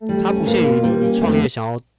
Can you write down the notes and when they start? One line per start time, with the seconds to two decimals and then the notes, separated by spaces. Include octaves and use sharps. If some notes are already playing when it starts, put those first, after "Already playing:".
Already playing: A3
0.09 G3
0.28 C#4
0.46 A2 A#3
0.65 F4
0.83 G3 A#3
1.02 C#4
1.21 F2 A3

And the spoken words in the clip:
它不限于你，你创业想要。